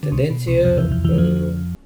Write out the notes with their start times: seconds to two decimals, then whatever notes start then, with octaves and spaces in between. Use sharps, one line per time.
0.03 D3
0.12 C2 C3
0.30 B2
0.47 C2 C3
0.65 F2 F3
0.78 E2 E3
0.91 E2 E3
1.05 E2 E3
1.18 F2 F3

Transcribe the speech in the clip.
тенденция.